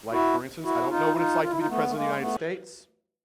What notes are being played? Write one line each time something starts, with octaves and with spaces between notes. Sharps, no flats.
E4 F#4
E4 F#4
D#4 F4
E4
D#4 F4
F4
E4
D#4 F4
A3 B3
A3
G#3 A#3
A#3
A3 B3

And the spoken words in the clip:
Like, for instance, I don't know what it's like to be the President of the United States.